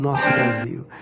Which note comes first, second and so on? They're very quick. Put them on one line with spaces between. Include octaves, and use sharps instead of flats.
G4 C4 D4 A#3